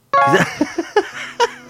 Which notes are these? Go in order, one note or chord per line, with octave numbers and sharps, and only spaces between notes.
C#5 F5 G#5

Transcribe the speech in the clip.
Quizás...